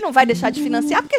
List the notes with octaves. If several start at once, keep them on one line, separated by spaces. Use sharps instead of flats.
A#3
F3
C4
D4